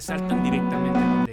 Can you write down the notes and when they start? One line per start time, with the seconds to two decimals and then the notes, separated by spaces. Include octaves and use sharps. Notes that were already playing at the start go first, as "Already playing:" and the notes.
0.08 F#3
0.31 B3
0.51 B3
0.73 F#3
0.95 B3